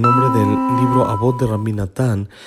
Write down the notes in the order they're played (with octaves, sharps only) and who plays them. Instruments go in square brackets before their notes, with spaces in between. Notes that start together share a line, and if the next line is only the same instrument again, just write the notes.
[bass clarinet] C4 [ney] B5 [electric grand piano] E6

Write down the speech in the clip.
nombre del libro Abod de Rabinatán,